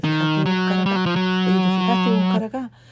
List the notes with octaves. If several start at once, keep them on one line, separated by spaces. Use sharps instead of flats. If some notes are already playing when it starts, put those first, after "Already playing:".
D#3
F#3
G3
F#3
F3
F#3